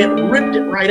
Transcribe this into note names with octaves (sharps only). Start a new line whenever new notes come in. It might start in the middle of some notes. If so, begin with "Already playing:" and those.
Already playing: A3 D4 D5
A4
C#4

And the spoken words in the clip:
it ripped it right